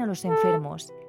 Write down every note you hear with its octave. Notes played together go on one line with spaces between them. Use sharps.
A4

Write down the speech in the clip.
a los enfermos